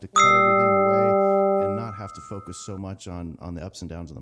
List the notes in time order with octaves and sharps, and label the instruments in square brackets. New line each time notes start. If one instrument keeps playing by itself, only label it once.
[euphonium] G3 [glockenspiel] D#6 E6 C7